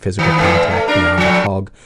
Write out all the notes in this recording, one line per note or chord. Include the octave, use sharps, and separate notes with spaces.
D#3 B3
G#2 E3
A3
D4 A#4
A2 F3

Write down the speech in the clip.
physical contact beyond a hug